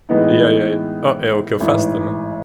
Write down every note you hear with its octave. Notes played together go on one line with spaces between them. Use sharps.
A2 E3 G#3 B3 D#4
A1 G#2 E3